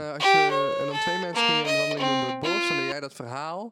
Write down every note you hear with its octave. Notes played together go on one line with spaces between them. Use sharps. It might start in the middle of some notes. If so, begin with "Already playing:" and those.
G4
C#5
A4
A#3
D#5
C4
F4